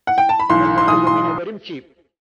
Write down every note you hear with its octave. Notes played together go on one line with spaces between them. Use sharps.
F#5
G5
A5
B5
B1 A2 E3 C6
C6
B1 A2 E3 D#6
C6